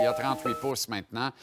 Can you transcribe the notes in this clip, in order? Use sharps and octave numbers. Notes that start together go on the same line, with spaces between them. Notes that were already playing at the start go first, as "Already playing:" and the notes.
Already playing: D#5 G5
A#4
D#4
A#4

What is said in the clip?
Il a 38 pouces maintenant.